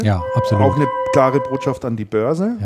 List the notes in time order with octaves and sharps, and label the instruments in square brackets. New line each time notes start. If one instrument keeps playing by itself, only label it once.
[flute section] C5 B5